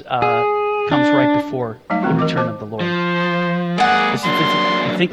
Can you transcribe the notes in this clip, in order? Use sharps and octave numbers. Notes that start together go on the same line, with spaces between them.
G#4
D4
F#3 G3 A3 D#4 F5
D#3 E3 A3 C4 F4 F#4
A#4 D#5 D6
C5 D#5 A5 D6
F3 C5
G#3 A#3 G#4 D5 F#5
F#3 A#3 D4 C6